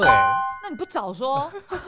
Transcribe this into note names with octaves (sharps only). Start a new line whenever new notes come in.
G5 C6 F#6